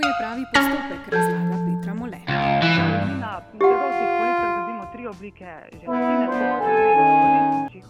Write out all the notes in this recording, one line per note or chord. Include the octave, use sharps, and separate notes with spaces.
F5 D#6
C#4 F6 A#6
F3 A4 A5 G6 G#6
C#2
E3
G2
F4 G4 F#5
B3 E4
F3 B3 D4 C5
C3 A4 G#5
D#3 C#4